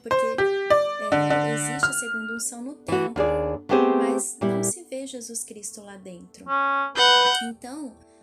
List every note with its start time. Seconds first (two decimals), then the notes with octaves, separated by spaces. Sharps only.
0.11 C5
0.38 G4
0.70 D5
1.12 D3
1.30 D3
1.83 F6
2.88 E3 F#4
3.16 D#2 D4 G#4 D5
3.69 A3 B3 C4 G4 G#4 C5
4.41 A#2 G3 E4
6.48 C#4
6.97 B4 F#5 G6